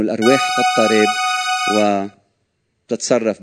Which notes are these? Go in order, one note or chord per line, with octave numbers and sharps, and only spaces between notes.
F#5 D#6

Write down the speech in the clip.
الأرواح تضطرب وتتصرف